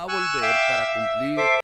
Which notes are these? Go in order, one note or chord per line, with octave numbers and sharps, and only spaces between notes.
G#5 C#6 E6 F#6
E5 F5 G5 D6 E6
E5
A4 C5 E5 D6